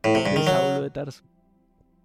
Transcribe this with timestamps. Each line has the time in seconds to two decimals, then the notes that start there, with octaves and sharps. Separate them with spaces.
0.04 A2
0.15 C3
0.26 G2
0.36 D#3
0.47 F#3